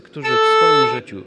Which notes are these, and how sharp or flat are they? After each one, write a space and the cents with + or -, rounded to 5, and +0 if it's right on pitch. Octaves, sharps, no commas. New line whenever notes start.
A4 +0 E6 +0